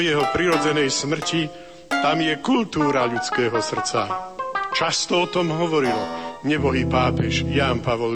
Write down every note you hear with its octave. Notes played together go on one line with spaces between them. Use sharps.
G4 E5
E3 G3 D4 E4
F3
C#4 F5
D4
A#3
F#5
G#4
D#4
F#4
F#4
F#3
C5
G4
C5
G#4 D#6
E2 D5 F#5 A#5
E2 C3 E3